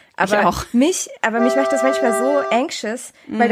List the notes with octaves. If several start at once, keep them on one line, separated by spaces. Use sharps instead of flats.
G4 E5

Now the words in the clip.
aber auch. mich, aber mich macht das manchmal so anxious, weil Mhm.